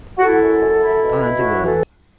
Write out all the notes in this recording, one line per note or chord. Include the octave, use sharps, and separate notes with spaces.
F#4
E4 A4
F#2
F#2
E4
B2
E4
A2 F#4
E3
A4